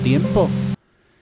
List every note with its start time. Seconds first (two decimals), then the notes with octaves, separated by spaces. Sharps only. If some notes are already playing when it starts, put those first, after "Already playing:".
Already playing: F2 C3 G3
0.24 C5